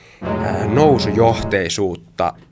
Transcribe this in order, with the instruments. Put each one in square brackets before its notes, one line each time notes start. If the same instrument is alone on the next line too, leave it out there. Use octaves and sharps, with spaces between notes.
[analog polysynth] B1 F2 A2 C3 F#3 G#3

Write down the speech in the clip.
ää, nousujohteisuutta